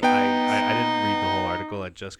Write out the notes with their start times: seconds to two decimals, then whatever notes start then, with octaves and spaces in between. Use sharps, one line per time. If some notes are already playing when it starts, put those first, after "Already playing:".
0.03 B3 D#4 G5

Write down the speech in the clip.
I-. I, I didn't read the whole article. I just